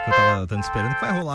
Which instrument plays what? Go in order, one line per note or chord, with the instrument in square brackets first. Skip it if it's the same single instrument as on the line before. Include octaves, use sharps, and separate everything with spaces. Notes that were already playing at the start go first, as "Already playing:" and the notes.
Already playing: [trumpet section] C4 A4 F5
[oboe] C5
[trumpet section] C4 A4 C5 G5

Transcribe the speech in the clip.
que eu tava tanto esperando, que vai rolar